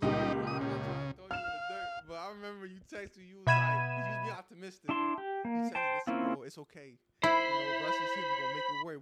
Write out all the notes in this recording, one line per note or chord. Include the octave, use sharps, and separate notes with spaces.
C#2 A#2 G3 D#4 G4
D#6
C#3
F5 F6 E7
B2 E5 B5 G#6 D#7 E7
D4 E4 A5 C6
G4
A#3
C5 G5 A5
A#3 C4 C#4 E4 F4
E4 C5 B5